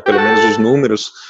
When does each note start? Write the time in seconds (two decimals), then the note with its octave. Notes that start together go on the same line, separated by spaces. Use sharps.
0.06 G4
0.12 F#4
0.18 A4